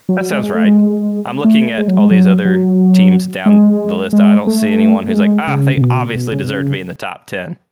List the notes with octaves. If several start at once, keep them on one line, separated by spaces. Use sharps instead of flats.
F#3
F#3
G#3
G#3
A3
G#3
A3
G#3
F#3
G#3
F#3
F#3
G#3
G#3
A3
A3
G#3
C#3
C#3
B2
B2
C#3
B2
C#3